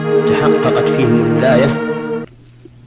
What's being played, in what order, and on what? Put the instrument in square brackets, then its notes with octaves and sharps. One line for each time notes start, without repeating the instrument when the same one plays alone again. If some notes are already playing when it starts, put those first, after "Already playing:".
Already playing: [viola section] D#3 A#3 G#4
A#4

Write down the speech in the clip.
تحققت فيهم الولاية